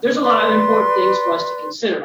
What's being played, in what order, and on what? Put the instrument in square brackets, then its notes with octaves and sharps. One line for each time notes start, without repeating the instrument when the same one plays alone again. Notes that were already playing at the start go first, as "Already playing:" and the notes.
[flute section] B4 D5 C6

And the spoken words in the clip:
There's a lot of important things for us to consider.